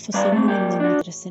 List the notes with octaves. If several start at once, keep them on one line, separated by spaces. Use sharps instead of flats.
G3 B4 D5 F5 A#5
A3 C4
G3 A#3 G4
D4 F#4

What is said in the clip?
فصلوني من المدرسة